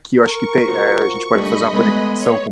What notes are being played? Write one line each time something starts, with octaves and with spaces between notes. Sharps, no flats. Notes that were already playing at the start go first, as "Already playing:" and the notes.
A#4 C#6
F4 F#4 C5
G3 A3 D4 D#5 B5
G#3 A3 B3 B4
C#5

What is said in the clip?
que eu acho que tem, é, a gente pode fazer uma conexão com